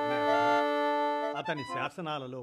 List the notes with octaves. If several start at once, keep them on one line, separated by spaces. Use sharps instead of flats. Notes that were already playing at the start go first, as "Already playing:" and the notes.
Already playing: D4 A4
G5
E5
F5
E5
F5
A5
B5
C4 F4